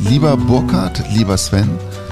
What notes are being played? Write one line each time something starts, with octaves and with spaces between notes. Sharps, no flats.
A3
B2
B2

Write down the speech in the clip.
Lieber Burkhard, lieber Sven.